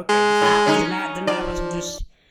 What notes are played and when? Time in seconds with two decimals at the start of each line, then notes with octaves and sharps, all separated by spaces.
0.09 G#3
0.42 A2
0.66 C#4 D#4
1.27 F3 D5